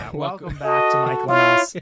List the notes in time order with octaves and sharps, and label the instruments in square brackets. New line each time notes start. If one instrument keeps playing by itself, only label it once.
[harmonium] F#4 A4 [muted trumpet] D#5
[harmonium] E4 C#5 [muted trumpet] F4